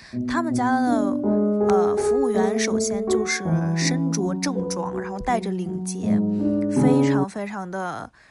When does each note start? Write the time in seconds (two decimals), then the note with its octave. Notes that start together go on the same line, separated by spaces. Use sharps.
0.13 B2
0.50 B2
0.87 D4
1.24 G#3
1.60 G#4
1.97 G#4
2.34 A3
2.71 A3
3.07 F#4
3.45 E3
3.82 C#4
4.18 F#3
4.55 B4
4.92 F#4
5.28 F#3
5.66 F#3
6.03 G#2
6.39 D4
6.76 C#3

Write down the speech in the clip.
他们家的。呃，服务员首先就是身着正装，然后带着领结，非常非常的